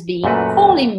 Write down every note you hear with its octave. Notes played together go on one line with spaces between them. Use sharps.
F#2 A#2 A3 F#4 B4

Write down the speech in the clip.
being calling